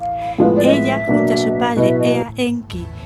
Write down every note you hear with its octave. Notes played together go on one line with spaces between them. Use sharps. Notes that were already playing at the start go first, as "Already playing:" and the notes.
Already playing: F5
A2 F3 G#3 B3 F5
D5
D#5
E5
B2 F#3 A#3 D4
B2 F#3 B3 E4 D#5
E5
D#5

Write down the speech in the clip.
Ella, junto a su padre Ea Enki